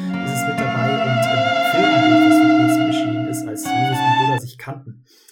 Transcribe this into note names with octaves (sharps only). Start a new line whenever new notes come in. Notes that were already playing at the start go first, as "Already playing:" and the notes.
Already playing: F#3 C#4
A#3 F5
A3
A#3
C4
C#4
D#4
C#4
D#4
C#4 F#5
A5